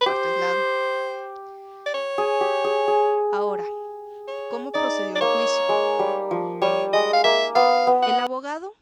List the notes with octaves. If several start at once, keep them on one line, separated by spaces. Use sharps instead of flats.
B4
G4 C5
D5
C#5
G#4
G4
G#4
G#4
C#5
D#4 D5
D5
A#3 C#5
G#3
G3
F3
G3 C#5
G#3 D#5
F5
A#3 E5
B3 F5
B3
F#5